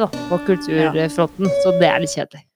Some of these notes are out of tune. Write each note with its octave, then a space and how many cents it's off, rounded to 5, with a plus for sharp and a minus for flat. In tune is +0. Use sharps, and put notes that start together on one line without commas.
D4 -15
C#5 +25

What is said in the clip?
da, på kulturfronten. Så det er litt kjedelig.